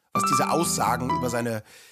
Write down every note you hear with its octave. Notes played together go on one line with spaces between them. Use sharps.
G3 D6
E6
D6
G3
E2
E2
E4 B5